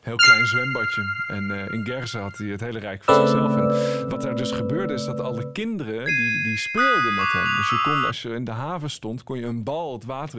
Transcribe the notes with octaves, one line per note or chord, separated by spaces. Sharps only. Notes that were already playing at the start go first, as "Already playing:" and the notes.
F6 C7
C#3 A3 C4 B4 D5 E6
G#6 C7 D#7
D#6 F#6 B6
C#6 D6
F7
E6